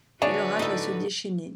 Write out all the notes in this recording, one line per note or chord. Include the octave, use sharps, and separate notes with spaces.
D3 D4 F#4 G#4 B4 C#5 D5
A2 D#4 A4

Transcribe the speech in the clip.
Et l'orage va se déchaîner.